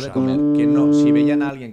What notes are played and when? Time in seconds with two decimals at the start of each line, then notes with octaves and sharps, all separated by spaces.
0.16 C3
0.35 D3